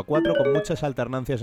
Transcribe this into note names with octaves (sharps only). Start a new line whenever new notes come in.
E4
D5
C#5
G#4
D#5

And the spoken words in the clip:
a 4 con muchas alternancias